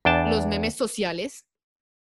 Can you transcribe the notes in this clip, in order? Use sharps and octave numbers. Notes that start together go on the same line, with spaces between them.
E2 D4 G5 A5